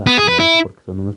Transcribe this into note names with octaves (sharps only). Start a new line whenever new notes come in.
B3
G#4
B4
E4